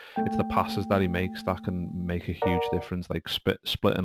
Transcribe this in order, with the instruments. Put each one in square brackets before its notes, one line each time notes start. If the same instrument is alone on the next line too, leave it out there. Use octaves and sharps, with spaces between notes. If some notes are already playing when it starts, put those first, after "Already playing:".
[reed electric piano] A3 G5
A#4 D5 F#5 A#5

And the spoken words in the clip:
it's the passes that he makes that can make a huge difference, like split, splitting